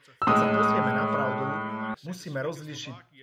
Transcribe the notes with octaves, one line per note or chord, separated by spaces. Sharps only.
E6
A2 G#3 D#6